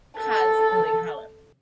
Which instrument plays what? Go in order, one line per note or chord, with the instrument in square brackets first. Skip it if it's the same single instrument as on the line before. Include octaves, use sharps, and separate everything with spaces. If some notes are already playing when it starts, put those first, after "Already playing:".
[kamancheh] A4